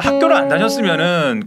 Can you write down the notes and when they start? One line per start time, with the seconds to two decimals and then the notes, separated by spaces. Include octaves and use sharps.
0.04 C#4